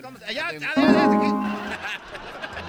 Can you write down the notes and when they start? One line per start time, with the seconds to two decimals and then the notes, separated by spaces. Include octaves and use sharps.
0.76 C#4
0.82 D#4
0.88 G#3